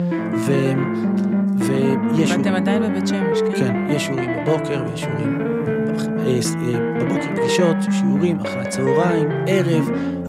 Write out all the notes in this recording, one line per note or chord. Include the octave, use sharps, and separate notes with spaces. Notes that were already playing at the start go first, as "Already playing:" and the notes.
Already playing: F3
E4
A2
E4
F3
F4
G4
A2 F4
G3
G3
A2 E4
A#3
A2
A#3
G3
C#4
G2 C#4
A#3
G2
C#4
G3
D4
A#4
G3 A4
G4
G2
E4
F4
E3 D4
E4
E2 F4
E4
D4
D3 E4
E2
D3 D4
C#4
E2
A3
A#3
D3
A3
E2
E2
E3
E3 A#3
A#3
E3 C#4
D4
G3
A#4
A#4
G3 C#5
G3
G2
G2 C#5
C#5
G2
A#4
E3
A4
C#3 G4
F4
C#3
A#3
C#4
F2 A#3
C#4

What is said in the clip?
ו... ויש... ואתם עדיין בבית שמש, כן? כן, יש שיעורים בבוקר ויש שיעורים אה, אה, בבוקר פגישות, שיעורים אחרי הצהריים, ערב,